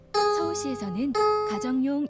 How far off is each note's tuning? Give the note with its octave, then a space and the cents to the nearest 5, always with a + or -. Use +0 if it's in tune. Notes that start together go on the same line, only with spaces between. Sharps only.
G#4 -5
G#4 +30